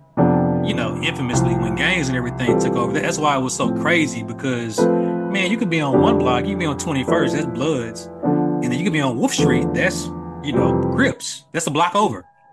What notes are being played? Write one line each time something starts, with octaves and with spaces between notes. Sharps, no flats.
F2 C3 F3 B3 D4
C2 C3 F3
E3 G3 C4 F4 A4
A2 F3 C4
F3 A3 C4 F4 B4
F2 D3 G3 D4 G4
F3 A3 E4 B4 D5
D3 F3 B3 D4
E2 D3 F3 A3
F2 C3 E3 G3 C4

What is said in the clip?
you know, infamously when gangs and everything took over, that's why it was so crazy because man, you could be on one block, you could be on Twenty First, that's Bloods, and then you could be on Wolf Street, that's you know Crips, that's a block over.